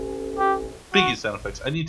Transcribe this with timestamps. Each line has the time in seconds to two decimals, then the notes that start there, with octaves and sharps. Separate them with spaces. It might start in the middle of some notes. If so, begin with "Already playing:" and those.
0.38 G4
0.93 F#4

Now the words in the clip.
Speaking of sound effects, I need